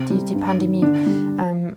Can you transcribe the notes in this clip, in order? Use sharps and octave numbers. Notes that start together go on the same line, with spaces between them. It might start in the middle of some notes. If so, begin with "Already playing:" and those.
Already playing: C3
G3
G2
D#3
D3 D4
G3